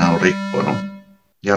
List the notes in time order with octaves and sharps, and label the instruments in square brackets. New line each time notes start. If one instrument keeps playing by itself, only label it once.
[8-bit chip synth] G3